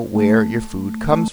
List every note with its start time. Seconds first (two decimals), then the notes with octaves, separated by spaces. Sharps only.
0.15 A3
1.12 A3